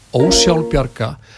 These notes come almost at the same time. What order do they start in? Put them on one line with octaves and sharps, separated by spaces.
A#4 E4 C#4 F4 A#3